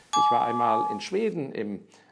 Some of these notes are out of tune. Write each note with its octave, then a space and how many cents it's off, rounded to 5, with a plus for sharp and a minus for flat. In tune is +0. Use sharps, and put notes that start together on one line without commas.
G#5 +30 D6 -15